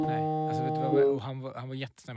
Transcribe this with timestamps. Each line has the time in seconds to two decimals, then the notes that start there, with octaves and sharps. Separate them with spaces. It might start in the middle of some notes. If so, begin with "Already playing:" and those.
Already playing: D#3
0.93 C#3